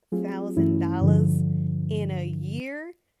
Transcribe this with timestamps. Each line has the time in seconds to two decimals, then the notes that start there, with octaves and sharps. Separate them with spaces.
0.12 F#3 A3 C4 F4 G#4
0.56 G2 E3 A3 C#4 E4
1.01 G2 D3 F3